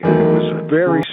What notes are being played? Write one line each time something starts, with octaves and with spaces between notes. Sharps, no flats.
E2 D#3 F#3 A3
C#3 E3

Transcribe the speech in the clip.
And it was a very